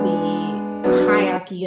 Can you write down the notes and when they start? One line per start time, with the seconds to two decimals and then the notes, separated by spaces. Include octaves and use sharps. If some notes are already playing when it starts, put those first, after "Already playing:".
Already playing: G#3 B3 D4
0.84 F#3 B3 D4